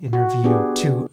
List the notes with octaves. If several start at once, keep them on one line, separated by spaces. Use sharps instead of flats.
F#4
B3 D4 G4 G#4